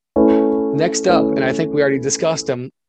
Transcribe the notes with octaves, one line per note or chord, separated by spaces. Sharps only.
A3 C#4 E4 B4
A3 C#4 E4 B4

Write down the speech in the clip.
Next up, and I think we already discussed him,